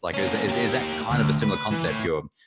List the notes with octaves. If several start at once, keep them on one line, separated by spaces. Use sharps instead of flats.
A#3 C#4
A#3 G4
D2
B4
E3
A2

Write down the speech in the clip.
Like is is, is that kind of a similar concept? You're